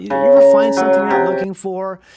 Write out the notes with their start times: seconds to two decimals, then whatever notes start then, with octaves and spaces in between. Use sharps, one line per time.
0.10 C#3
0.36 A#5
0.77 F#3
1.10 C3